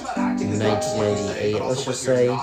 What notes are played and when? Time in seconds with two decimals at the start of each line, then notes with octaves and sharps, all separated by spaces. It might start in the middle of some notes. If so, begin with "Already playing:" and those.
0.15 G3 B3 D4
0.62 G4 G#4 D#5 G5
1.09 C#5 F5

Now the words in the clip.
about acting is not just what you say, 1998, let's also just say.